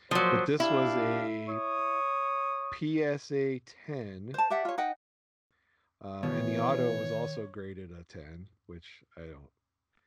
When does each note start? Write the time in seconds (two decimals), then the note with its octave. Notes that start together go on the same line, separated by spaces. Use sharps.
0.11 F3 F#3 A#3 C5
0.60 D4 E4 G4 F5
1.49 C#5 C#6 D#6
4.34 C5 A5
4.50 G4 D5 E5 F#5
4.65 F4 C#5
4.78 D#4 D#5 F#5 G5
6.23 B2 D#3 E3 C#5